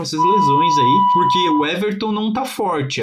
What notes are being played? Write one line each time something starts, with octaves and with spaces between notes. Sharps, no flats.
B5